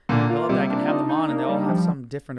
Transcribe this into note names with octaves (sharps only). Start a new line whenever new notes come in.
A#2 D3 A#3
F4
C3 G3
D4
D#4
D#4
A#3
G3
F3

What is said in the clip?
And I love that I can have them on, and they all have something different